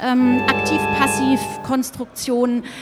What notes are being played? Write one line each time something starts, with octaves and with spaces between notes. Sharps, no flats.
C#2 G2 D3 G#5 A5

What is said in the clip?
ähm, aktiv-passiv-Konstruktion,